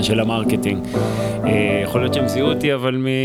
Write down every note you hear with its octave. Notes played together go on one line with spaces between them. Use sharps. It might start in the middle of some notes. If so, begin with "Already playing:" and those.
Already playing: B1 A2 G3
B1 B2 G3
A1 A2 G3 B4
D5
E2 D3 A3 E5
D5
G1 G2 D3 D5
D5
E5
B2 G3 B4